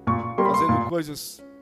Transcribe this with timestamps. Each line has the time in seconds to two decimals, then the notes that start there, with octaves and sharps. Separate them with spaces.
0.07 A#2 C#6
0.38 G3 A#3 C6
0.46 B5
0.54 C6
0.69 A#2